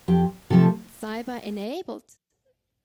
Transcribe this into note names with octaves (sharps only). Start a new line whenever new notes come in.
F2 G4
C3 F3 A3 A4